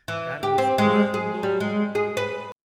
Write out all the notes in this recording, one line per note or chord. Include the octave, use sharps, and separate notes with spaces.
E3
G4
C4
G#3
G#4
G3
G#3
G#4
B4